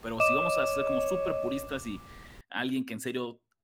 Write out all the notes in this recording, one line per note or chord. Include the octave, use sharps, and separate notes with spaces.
C#5 D#5 D6 E7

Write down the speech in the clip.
Pero si vamos a ser como súper puristas y alguien que en serio